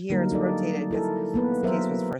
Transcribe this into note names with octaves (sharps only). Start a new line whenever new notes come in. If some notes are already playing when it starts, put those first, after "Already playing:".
D3 F#3 G3 A#3 D#4 A#4
D#4 A4 D5
E4 A4 A#4
A#3 B3 B4
F#3 A#4 C5 E5